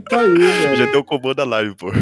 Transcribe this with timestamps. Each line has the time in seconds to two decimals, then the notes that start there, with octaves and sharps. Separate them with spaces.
0.10 C5
0.17 A#4
0.41 G#4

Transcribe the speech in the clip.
tá aí, velho. Já tem o um comando da live, pô.